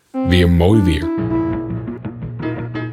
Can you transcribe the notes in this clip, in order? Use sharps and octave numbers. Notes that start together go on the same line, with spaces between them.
C4
D4
E4
E4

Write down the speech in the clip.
weer mooi weer.